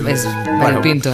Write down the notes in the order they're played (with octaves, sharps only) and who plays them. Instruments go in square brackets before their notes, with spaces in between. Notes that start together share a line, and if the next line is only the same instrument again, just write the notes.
[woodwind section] B4 G#5
G#5
[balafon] D#4 A#4 D#5 [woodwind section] A5
[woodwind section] F#2 F4 [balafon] C4